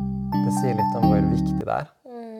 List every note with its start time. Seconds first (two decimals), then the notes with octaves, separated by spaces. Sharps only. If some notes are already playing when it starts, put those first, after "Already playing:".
Already playing: C2 C3 G3 G5
0.32 C3 G3 D4 A5
0.57 G5
0.79 A5
1.03 D2 D3 F#3 C4 D#4 G5